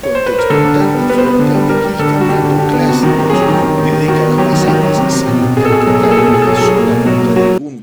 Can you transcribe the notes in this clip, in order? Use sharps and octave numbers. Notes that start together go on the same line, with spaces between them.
C#5
C5
B4
A#4
D3 A4
D3
G3
B3
B3 B4
C5
B3 B4
D3
G3
G3 A#4
G3
D3 A4
G3
F#4
D3 G4
D3
D3 G4
B3
C3 F#4
D#3 F#4
C3 G4
F#3 G#4
G4
D#3
D#3
D#3
D#3
D#3 F#4
B3
F#3 G4
D#3
F#4
D#3 G4
F#3
C3 G4
C3
B2
B2
B2 G#4
A4
B2 G#4
A4
F#3 G#4
A4
A#3 G#4
A4
B2 G#4
A4
B2 G#4
A4
F#3 G#4
A4
F#3 G#4
A#3
B2
F#3 F#4
A#3
F#3 F#4